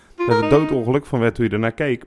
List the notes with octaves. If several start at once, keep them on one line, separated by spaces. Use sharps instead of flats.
F4
A#4
D#4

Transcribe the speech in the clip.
Dat het doodongeluk van werd toen je ernaar keek.